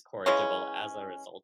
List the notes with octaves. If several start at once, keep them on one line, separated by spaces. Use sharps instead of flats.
C#3 E3 G#3 C#4